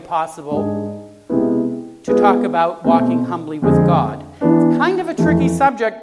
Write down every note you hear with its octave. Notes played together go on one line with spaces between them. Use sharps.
G#2 G#3 D4 G#4
C3 G#3 B3 E4
G#3 B3 F4 G#4 B4
B2 A3 C4
F2 D3 G#3 C4 G#4
E3 B3 D4
F2 E3 A3